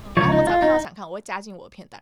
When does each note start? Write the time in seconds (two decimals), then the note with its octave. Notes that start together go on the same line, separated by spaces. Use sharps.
0.17 C#2 C#3 F3 C#5
0.32 D#4
0.47 F4
0.62 D#4